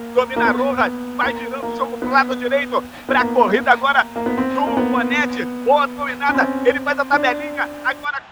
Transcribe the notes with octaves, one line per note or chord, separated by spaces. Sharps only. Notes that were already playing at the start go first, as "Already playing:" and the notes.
Already playing: A#3
A#3
B3
A#3
A#3
B3
B3
A#3
A#3
B3
C4
A#3
B3
C#4
C4
D4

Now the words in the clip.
Domina Rojas. Vai virando o jogo pro lado direito. Pra corrida agora do Bonete. Boa dominada. Ele faz a tabelinha. Agora